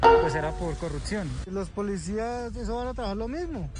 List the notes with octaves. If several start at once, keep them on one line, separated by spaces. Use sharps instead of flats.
F#4 A#4